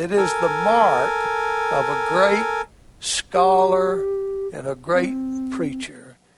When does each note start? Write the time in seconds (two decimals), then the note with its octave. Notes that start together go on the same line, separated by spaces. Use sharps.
0.17 A4 A#4 G#5
3.34 G4
4.94 C4